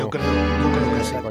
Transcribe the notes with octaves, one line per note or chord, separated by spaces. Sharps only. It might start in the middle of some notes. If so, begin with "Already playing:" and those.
D#2 D3 G3 B3 G#4
A4